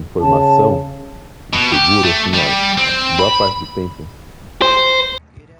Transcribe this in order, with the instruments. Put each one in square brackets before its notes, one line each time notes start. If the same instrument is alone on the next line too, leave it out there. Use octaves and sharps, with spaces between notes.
[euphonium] C#3 [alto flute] A5
[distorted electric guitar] B2
G4
A3
G3
C4
B5
[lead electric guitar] C5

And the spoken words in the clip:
em formação inseguro, assim, a, a boa parte do tempo.